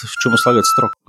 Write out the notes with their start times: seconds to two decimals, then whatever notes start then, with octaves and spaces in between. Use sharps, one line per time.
0.16 F6
0.38 E6
0.60 E6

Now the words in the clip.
че му слагат срок,